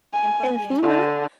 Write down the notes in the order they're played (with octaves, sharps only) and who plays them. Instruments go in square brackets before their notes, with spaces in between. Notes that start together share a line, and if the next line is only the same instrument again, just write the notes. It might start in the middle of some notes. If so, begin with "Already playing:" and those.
[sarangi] G#5
D3